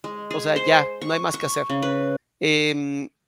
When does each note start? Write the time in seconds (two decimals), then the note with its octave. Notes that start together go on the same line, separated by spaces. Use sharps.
0.04 G#3
0.31 G#4
0.56 C5
1.01 C#6
1.34 C#6
1.69 C#3
1.82 B4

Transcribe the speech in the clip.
O sea, ya, no hay más que hacer. Em,